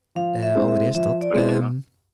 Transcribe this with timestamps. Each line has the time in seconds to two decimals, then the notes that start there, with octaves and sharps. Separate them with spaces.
0.15 F3 F5
0.43 E5
0.55 G#3 C4 E4
0.68 E5
0.95 F3 E5
1.21 D5
1.33 G#3 C4 E4